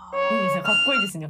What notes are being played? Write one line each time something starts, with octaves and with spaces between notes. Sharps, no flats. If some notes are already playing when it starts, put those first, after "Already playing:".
C#5
F6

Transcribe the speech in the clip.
ん。いいですね。かっこいいですね。